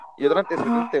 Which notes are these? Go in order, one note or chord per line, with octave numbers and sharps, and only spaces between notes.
G#4
A#3